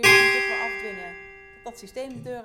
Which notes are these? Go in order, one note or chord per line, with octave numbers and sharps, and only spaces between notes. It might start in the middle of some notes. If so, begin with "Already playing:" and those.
G4 G#5 C6 D#6